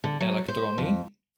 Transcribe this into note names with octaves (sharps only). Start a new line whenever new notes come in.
D3
F#3
C5
F2